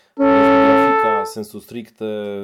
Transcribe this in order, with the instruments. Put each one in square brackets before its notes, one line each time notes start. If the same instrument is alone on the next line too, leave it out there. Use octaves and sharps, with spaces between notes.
[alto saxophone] C#4 [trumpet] A4